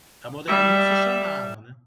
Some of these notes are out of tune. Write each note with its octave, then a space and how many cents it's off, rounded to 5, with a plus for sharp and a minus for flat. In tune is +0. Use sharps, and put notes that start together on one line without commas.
G3 +0 E5 +0